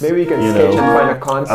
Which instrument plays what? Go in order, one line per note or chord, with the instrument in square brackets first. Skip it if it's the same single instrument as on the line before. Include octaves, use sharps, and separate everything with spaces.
[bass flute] E4 [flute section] A#4
[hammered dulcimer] A#3 C#4 C#5 [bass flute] B3